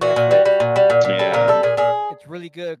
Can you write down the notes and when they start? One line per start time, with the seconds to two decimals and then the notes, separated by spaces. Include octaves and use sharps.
0.01 A#2 F#4
0.16 A#2
0.31 G3
0.46 G3
0.60 A#2
0.76 G3
0.90 A#2
1.05 A#2
1.19 G3 A4
1.33 A#2 A#4
1.48 G3 A4
1.63 A#2 G#4
1.77 A#2 G#4